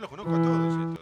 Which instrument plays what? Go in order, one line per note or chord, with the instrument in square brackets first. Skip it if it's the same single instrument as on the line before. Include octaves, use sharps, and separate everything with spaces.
[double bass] E3